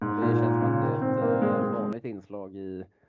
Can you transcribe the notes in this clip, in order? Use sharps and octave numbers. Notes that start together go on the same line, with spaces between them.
G#2
A#2
C#3
D#3
C4
A#3
G#3
G#3